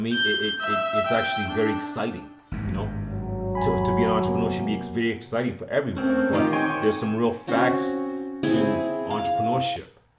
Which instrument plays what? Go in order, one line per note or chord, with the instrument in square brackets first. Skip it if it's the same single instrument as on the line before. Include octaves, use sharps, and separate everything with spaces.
[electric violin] G6
E5
G5
D4
[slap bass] G#1 G2
[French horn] F#3
[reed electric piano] E2 G#5 B5
C3 A#3 B3
[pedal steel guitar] A3 A#3 C4 C#4
D#3 D#4 F4 G4
C#5 G5 G#5 C6 C#6
F#4
[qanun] C4 C#4 F#4
C4 E4 G#4 C#5
F5